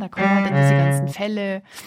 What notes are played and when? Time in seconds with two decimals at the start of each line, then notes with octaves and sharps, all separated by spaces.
0.17 G3
0.52 C#3